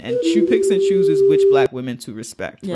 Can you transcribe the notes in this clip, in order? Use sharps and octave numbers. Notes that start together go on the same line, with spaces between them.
A#4
B4
E4
F4
F#4
G4